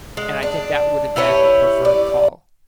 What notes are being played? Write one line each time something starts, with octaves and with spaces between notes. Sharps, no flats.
G#3
D4
E4 G4 B4 C#5
D5